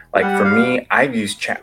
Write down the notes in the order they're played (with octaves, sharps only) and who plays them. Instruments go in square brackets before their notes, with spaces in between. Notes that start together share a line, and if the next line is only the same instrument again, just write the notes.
[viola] G3 [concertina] F#5
[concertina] F5